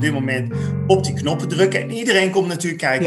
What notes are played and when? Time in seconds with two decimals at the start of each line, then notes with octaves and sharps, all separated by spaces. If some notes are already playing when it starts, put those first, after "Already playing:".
Already playing: A#2 A#3
0.51 F#2 C#3 G#3 A#4
1.23 C#3 A#3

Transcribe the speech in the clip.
dit moment op die knoppen drukken. En iedereen komt natuurlijk kijken.